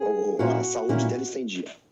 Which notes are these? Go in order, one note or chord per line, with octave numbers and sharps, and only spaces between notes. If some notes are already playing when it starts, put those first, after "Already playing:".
Already playing: G#4
A#2 A#3 C#4 E4 F#4
A#2 A#3 C#4 E4